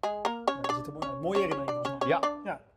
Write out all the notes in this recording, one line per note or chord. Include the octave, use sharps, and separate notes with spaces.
G#3 G#4
A#3 A#4
C#4 C#5
C#5
D4 D5
C#4 C#5
C#4 C#5
C#4 C#5
D4 D5
C#4 C#5
C#4 C#5
D4 D5